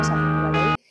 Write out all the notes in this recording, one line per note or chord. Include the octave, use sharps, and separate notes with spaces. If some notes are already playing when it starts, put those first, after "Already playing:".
Already playing: D#2 D#3 G#3 G4
G#4